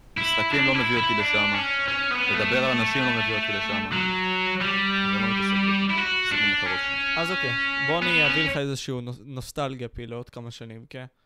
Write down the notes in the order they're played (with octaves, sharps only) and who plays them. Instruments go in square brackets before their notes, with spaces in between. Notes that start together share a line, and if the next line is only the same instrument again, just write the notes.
[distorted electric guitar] E4
D4
E4
E4
D4
C#4
C#4
B3
A3
F#3
G3
E4
F#4
D4
C#4
B3
C#4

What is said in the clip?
משחקים לא מביא אותי לשם, לדבר על אנשים לא מביא אותי לשם, אז אני לא מתעסק בזה, מתעסק במטרות שלי. אז אוקיי, בוא אני אביא לך איזשהו נוס- נוסטלגיה פי לעוד כמה שנים, כן?